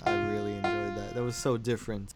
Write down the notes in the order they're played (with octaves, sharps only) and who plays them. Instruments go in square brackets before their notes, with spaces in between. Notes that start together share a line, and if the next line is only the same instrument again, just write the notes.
[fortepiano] F4
F4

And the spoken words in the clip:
I really enjoyed that. That was so different.